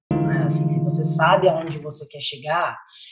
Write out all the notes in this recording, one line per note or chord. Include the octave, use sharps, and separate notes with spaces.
D3 E3 F3 G#3 D#4 F4